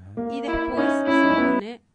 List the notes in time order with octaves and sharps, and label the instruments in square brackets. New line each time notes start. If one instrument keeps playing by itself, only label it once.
[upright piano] A#3
[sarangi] E4
[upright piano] E4
[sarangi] C#4 [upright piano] D#4
[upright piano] C#4 [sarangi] E4
[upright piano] D#4
C#4
B3